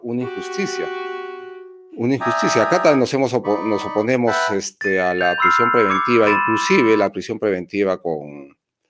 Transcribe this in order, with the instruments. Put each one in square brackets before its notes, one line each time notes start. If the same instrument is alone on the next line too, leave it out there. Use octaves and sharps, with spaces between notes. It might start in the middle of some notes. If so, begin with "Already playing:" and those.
[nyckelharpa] F#4 G4
[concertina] D5 E5 G5 G#5 A#5 D#6
D#4 D5 B5 C#6
B4 E5 F#5 G5 A5 B5
[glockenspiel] A6 D#7
G6 F7
B5 C6 E6 F6 C7
D6 G#6 C#7
B5 C6 A6 D#7 E7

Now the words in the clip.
una injusticia una injusticia. Acá nos, hemos nos oponemos este, a la prisión preventiva, inclusive la prisión preventiva con,